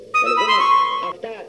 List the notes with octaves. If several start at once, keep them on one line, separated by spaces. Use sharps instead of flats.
D#6
E6
B5
C6
C#6